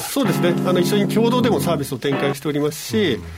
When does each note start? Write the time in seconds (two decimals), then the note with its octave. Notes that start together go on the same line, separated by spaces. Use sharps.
0.25 D3 G3 C4 F4 G#4
2.12 E3 G3 B3 D#4 F#4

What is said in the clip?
そうですね。あの、一緒に共同でもサービスを展開しておりますし、うん、